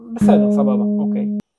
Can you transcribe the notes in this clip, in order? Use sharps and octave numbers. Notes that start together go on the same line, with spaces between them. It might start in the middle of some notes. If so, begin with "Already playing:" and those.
G#3